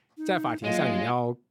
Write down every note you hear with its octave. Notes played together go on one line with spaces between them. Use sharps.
D#4
F#3 G#3 A#3 F4 D#5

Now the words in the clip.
在法庭上你要